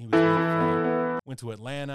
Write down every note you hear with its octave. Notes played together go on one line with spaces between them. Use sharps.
E3 E4 A4
E3
B3
B3